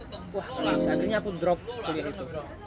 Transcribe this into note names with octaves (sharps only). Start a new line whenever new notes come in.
D3 F3 A3 C4 D#4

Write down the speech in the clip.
Wah nggak bisa. Akhirnya aku drop kuliah itu.